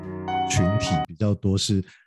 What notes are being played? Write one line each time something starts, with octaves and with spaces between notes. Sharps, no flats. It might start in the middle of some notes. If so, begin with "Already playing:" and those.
Already playing: F#2 D#3 F#3
F#5
D#5
F#5